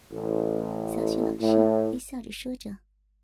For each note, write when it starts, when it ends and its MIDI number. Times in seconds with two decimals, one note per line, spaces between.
0.12 1.33 33
1.41 1.91 45